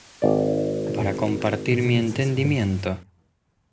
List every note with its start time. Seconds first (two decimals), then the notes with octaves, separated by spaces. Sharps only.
0.22 G#1 D5